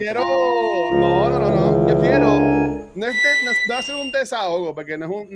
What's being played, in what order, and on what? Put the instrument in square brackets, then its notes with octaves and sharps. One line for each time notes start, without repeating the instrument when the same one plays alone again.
[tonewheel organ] F4 A#5
[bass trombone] C#2 [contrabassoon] F3
[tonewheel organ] D#3 E3 G#3 [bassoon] E4
[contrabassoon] D3 [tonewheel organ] A#4 G#5
[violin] B6
F7